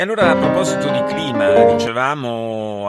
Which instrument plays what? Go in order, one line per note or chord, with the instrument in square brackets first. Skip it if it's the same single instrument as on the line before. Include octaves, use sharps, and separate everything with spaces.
[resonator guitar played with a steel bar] G3 [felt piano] C4 C5
[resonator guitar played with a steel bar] D#3
G3
G#3
G#3
D4
[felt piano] G#4
[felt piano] A#3 A#4 [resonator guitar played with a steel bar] F5